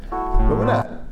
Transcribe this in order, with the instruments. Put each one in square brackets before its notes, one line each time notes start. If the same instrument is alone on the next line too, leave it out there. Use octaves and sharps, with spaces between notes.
[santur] A3 E4 F#4
[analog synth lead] A2
[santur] B3 C5 D5